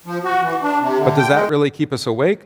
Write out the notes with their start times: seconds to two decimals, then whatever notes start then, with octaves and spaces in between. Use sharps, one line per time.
0.06 F3
0.24 F#4
0.43 E3
0.63 D4
0.80 C3
0.98 D3
1.18 G5
1.33 G#3